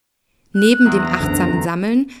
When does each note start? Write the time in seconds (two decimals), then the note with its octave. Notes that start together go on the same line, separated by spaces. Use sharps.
0.56 F#6
0.85 E2 A#5
1.21 F#2 D3